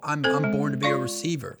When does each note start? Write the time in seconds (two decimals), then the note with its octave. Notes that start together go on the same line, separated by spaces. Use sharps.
0.24 C4 A4 C5
0.44 G#3
0.83 F4 D5 F5 C#6